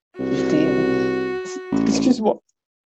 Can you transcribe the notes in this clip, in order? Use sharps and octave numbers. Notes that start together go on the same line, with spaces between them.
C2 F#4
A1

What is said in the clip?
J'étais Excuse-moi.